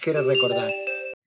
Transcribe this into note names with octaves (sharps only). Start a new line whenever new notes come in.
G4 E7
F7
D5 G5
E7
C5 E7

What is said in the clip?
quiere recordar?